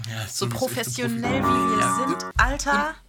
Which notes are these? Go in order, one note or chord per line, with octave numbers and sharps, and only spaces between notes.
C#2 G2
F#2 D6